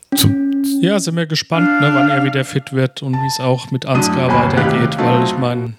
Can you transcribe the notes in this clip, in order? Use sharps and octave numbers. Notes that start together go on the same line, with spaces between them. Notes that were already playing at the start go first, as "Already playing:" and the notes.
C#4
D4 F5
A5
F#2 A2 D4 D#6 D#7
G1 D#2 G#5 B5
A2 C3 D#3 G4 F5 F#6
F#3 A3 C4 D#4 F4
B2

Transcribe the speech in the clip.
Zum, Ja, sind wir gespannt, ne, wann er wieder fit wird und wie es auch mit Ansgar weitergeht, weil ich meine,